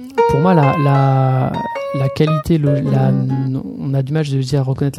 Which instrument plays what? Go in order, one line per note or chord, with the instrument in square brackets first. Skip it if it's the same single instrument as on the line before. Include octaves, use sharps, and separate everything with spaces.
[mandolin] A#4
C5
E5
A#5
C#5
D#5
[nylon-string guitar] F4 F#4 A4 B4 C#5 D5
G#3 A#3 C#4 G#4 A4 C5
B2 G3 F4 F#4
A3 C#4 F4 F#4